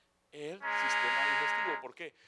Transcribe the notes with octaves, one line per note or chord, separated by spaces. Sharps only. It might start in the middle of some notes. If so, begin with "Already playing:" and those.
G#3 C#4 A#5